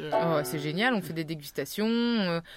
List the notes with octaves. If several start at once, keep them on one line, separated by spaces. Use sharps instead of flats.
F#4 A4 E5 F#5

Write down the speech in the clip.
Euh, oh, c'est génial, on fait des dégustations, euh,